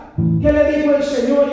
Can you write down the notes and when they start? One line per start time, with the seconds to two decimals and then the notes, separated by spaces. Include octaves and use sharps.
0.18 A2 E3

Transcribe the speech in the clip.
¿qué le dijo el Señor?